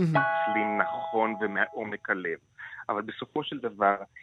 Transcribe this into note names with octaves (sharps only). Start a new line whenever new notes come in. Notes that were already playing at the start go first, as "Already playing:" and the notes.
E5 G#5 C#6 F#6